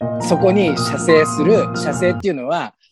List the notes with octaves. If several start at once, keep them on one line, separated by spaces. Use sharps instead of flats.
A#2 D#5
F3 A#3 A#5
G5
A#2 F5
F3 A#3
F6
A#2 D#6
F6
F3 A#3
C6
A#2 D#6
F3 A#3
A#2 D#6
F3 A#3 F6
A#2 F6